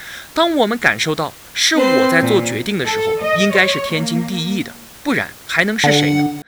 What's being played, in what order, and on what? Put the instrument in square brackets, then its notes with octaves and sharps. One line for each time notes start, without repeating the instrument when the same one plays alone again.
[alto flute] C4 [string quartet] B4 C5 C6
[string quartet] A#2
[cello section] A4
D#5
C#5
A#3
[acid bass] D3 [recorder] F#5